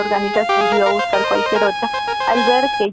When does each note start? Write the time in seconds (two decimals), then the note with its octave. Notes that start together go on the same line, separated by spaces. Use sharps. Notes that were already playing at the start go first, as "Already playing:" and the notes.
Already playing: G#4
0.33 F5
0.49 G4
0.61 G#4
0.72 A#4
0.86 A#4
0.99 C5
1.13 A#4 D#5
1.24 C5
1.35 A#4
1.46 C5
1.54 A#4 G#5
1.94 C5
2.08 A#4
2.20 C5
2.33 G#5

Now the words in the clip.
organización, yo iba a buscar cualquier otra. Al ver que